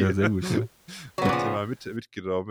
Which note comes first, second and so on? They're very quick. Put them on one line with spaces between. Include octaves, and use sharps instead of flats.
F#3 B3 C#3 A#2 F3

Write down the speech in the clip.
Ja, sehr gut. Ja. Und sie mal mit, mitgenommen.